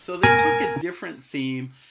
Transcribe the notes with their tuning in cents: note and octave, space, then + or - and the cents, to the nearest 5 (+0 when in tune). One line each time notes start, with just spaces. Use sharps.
A#4 +0 G#5 +0